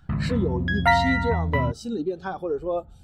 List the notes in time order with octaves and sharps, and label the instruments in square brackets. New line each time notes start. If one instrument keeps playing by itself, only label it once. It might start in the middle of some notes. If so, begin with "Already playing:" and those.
[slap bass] G#1 C#2
C2 F2 F3
[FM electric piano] G#6
F5 A#5 B6
[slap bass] E2
[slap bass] D#2 B2 C4 [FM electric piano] B5